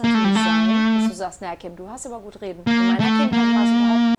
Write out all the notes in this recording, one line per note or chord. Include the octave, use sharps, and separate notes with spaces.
A#3
A3
G3
A3
A#3
A3
A#3